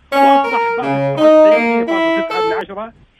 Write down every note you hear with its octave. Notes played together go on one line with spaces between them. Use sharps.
C#4
A#4
C#3
D#4
A#3
E4
A4